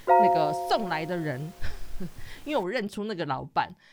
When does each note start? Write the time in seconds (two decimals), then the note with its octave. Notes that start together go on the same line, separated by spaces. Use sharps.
0.07 F#4 C5 F5 A#5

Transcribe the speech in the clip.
那个送来的人，因为我认出那个老板，